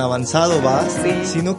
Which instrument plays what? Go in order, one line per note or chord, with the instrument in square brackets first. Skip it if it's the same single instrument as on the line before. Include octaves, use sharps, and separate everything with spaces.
[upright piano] F2 D#3 F#3 G#3 F#4
F3 F4
D#3 D#4
F3 F4
D#3 D#4
F#3 F#4